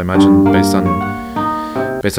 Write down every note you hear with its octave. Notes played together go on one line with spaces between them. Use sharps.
G2
A#3
C#5
F#5
D#4
C3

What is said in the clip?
imagine, based on based